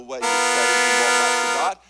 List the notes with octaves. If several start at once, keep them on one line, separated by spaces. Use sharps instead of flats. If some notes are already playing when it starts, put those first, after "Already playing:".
B3 F4 A#4